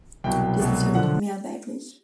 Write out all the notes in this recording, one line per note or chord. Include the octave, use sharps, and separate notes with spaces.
C2 B2 F#3 G5
C2 B2 F#3
D3 F3 F#5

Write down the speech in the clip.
Das ist halt mehr weiblich.